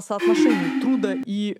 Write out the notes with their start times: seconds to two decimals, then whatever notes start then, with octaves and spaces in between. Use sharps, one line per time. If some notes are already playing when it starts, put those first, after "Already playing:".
0.20 F4
0.34 D#4
0.49 C#4
0.63 C4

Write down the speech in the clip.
соотношению труда и